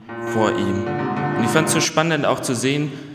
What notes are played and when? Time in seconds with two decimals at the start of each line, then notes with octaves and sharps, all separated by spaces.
0.09 A#2
0.27 A#2
0.86 D3
0.99 G#2 C3
1.16 A#2 D3
1.35 G#2 C3
1.46 G#2
1.54 A#2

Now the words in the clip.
vor ihm. Und ich fand es so spannend auch zu sehen,